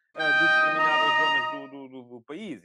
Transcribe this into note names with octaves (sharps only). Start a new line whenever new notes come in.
D#5 G5
A#5